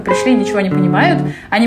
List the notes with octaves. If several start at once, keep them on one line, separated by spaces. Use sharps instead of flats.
G#4 C5 B5
D3 F#3